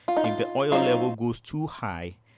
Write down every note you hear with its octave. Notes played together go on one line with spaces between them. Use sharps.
F4
D#4
F4
F#3 C4 D#4 F4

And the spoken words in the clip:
If the oil level goes too high,